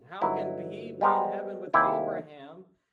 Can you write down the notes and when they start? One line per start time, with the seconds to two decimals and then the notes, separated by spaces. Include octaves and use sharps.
0.22 G1 F#3 D#4 E4
1.01 G3 G#3 B3 A#4 C5
1.73 D#2 C3 E4 G4 G#5